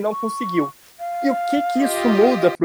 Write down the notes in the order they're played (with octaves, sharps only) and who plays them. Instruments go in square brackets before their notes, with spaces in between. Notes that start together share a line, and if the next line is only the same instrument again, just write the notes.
[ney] C#6
F5
[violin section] F4 G4 D#5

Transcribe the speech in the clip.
não conseguiu. E o que que isso muda para